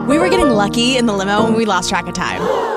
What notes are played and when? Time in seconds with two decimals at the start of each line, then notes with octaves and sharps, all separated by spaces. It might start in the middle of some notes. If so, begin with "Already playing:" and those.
Already playing: D#3 G3 A#3
0.10 D5
0.21 C5
0.32 A#4
0.42 D5
0.52 D#3 A#3
1.37 A#2 F3 G#3 A#4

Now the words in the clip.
We were getting lucky in the limo and we lost track of time.